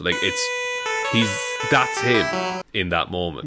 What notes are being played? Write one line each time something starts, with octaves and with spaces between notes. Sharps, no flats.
B4
A4
C#5
B4
A4
G4
E4
F#3